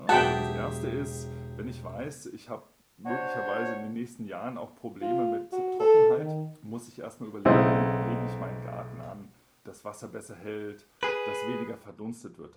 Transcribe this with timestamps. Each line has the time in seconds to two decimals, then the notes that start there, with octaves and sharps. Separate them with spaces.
0.09 E1 F#3 G4 G#4 E5 F#5 G5 A5
3.06 D4 F#4 C5 C#5
5.02 F4
5.52 F#4
5.80 A4
6.18 D#3
7.45 B1 C#3 C4 E4 C5 D#5
11.03 G#4 B4